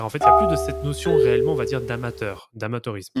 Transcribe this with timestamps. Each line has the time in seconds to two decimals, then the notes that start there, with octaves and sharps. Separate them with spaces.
0.21 D2 G4 E5 F#5 G#5 D#6
1.06 G4 A4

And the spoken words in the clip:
En fait, il y a plus de cette notion réellement, on va dire, d'amateur, d'amateurisme.